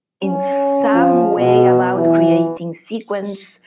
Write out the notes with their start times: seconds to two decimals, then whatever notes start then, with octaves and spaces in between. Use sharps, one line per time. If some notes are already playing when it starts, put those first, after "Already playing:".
0.24 C#4
0.94 F3
1.38 B2
1.96 E3